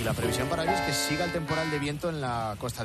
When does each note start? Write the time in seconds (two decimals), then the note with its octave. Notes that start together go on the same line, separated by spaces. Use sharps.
0.23 C#4 F#4 G4 A4 D5 D#5 B5
0.67 C5 D5 F5 G#5 A5
1.48 C4 F#5 B5 F6 G6